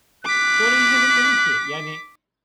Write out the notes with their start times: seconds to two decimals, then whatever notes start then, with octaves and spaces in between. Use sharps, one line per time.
0.25 D6 F#6 B6